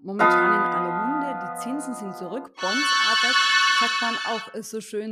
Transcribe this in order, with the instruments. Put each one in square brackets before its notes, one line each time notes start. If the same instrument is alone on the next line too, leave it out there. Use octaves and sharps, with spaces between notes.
[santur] F3 B3 D#5 F5
[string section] C#6 E6 F#6 G6 A6